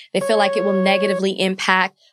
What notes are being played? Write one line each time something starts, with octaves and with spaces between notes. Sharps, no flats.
C#5